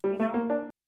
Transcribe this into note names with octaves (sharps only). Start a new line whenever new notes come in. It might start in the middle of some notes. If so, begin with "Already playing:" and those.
G3
A3
A#3
D4